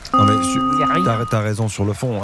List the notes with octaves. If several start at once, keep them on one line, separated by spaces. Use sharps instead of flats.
C4 D#6